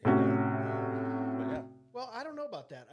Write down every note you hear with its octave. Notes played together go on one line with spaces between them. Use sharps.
A2 C3 C#4 F#4